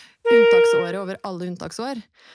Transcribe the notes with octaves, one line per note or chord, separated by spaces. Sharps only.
A#4